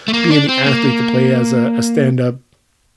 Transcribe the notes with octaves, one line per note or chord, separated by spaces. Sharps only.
A3
A#3
D4
C4
A#3